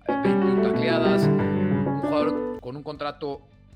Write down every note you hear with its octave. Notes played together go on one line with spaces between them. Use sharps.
C#4
G3
F#4
A3
B2
E4
G3
D3
G2
F#3
C#3
C#4
D4
B3
A4